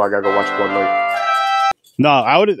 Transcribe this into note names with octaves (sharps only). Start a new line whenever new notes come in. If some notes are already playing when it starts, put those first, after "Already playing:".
D3 G3 B3 D4 C5 E5
D5 F5
E5 G5